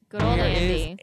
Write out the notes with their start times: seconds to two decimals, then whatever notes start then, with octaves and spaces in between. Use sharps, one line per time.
0.19 G#1
0.40 F1